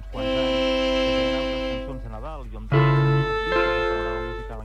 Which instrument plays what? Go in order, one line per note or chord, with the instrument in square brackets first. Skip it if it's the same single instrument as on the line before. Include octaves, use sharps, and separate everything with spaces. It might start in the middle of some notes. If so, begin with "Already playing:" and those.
[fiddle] C4 E4
[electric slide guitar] C#3 E4 F4 [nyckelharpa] A4
[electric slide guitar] F4 C5